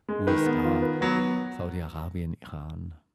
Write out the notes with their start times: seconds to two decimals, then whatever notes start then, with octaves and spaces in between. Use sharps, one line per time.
0.09 G#3
0.27 D#3 B4
0.46 B3
0.64 F4
0.82 B4
1.01 F#3 B3